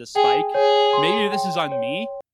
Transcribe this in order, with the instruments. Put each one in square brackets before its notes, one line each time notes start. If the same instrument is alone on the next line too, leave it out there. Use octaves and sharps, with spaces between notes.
[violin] G#4 [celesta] G5
[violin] G#4 [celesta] C#5
[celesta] C6
G5
C#5